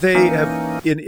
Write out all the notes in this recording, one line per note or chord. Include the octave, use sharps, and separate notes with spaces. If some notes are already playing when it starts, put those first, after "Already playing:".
E3 A#3 C#4 D#4